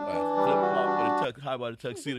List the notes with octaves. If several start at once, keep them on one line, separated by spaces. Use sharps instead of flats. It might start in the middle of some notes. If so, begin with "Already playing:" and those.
Already playing: D4
E3
G3
F#4
D4